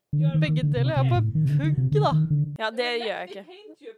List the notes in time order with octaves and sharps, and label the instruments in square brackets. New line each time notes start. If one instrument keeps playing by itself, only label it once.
[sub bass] D3
D#3
D#3
D#3
D3
C3
C3
A#2
A2
D#3
C3
D3
D3
C3
D3
D#3
D3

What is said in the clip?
Begge deler er bare pugg, da. ja, det gjør jeg ikke.